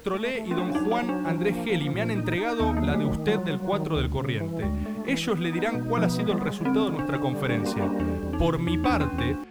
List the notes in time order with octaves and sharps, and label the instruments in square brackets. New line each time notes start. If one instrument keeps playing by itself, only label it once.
[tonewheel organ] A3
A3
[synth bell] C#4
[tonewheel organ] F#3 [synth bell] D4
[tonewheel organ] F#3 [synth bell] D#4
[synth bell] D#4
[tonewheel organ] F#3
[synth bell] D4
[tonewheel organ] F3
A#3
F3
A#2
D#4
D#4
[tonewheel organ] D#2 [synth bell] B3
[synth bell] A#3
[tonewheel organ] F#3
[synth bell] A3
[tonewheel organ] D#3
[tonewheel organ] F#3 [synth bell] G3
[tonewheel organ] F#3
D#3
D2
C#3
E3
[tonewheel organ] D2 [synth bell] G#3
[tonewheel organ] A3
E3
B3
D#4
B2
[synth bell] F3 [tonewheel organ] B3
[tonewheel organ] G#3
[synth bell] G3
[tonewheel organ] G#3
[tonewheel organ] D3 [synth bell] C4
[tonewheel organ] D3
[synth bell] D4
[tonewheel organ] D3
[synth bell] D4
[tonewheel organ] G3
[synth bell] D4
[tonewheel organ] A#3
[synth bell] C#4
[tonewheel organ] G3
[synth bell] D4
[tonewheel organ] E2 [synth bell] D4
[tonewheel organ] E2
[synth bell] D#4
[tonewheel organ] C3
[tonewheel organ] E2 [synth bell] D#4
[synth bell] D4
[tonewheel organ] E2
[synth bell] C#4
[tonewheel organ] E2
[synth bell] D4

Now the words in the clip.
Trolé y don Juan Andrés Geli me han entregado la de usted del 4 del corriente. Ellos le dirán cuál ha sido el resultado de nuestra conferencia. Por mi parte,